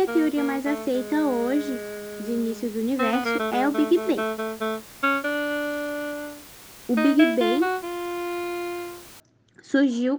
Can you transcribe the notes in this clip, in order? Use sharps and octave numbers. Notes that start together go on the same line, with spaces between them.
A#3
A#3
A3
G#3
C4
B3
A#3
A3
G#3
A3
A3
A3
A3
A3
C#4
D4
D#4
E4
F4
F#4
F4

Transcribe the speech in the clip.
a teoria mais aceita hoje de início do universo é o Big Bang. O Big Bang surgiu